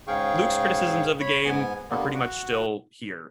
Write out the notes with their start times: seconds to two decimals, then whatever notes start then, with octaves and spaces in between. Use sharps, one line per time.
0.07 G#2 C#3 G#4 F5 G5 C#6
1.20 C#5 B5
1.45 G#2 B3 G#5
1.90 D3 G3 A#3 B3
2.14 F#4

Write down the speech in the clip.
Luke's criticisms of the game are pretty much still here.